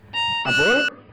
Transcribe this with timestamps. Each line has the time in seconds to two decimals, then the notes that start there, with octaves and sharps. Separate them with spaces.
0.14 A#5
0.46 F#6 E7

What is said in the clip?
അപ്പോൾ